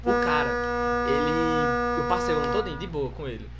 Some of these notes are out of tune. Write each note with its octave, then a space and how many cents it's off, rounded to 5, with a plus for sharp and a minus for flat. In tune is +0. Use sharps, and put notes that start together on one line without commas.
B3 -40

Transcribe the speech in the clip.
O cara, ele. Eu passei o ano todinho de boa com ele.